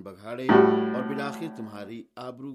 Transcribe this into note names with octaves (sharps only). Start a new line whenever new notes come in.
A2 G3 F#4